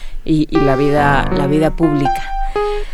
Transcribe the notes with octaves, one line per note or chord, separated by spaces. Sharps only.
G4
G1
F#3
F4
G5
G#4